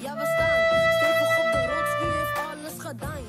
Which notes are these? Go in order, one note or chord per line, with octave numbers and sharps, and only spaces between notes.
E5
D5